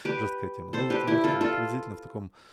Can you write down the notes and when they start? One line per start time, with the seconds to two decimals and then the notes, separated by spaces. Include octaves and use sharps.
0.05 G4 B4
0.73 A4 C5
0.90 G4 B4
1.07 E4 G4
1.24 F4 A4
1.41 F4 A4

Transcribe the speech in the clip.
жесткая тема. Ну, вот, вот как бы приблизительно в таком,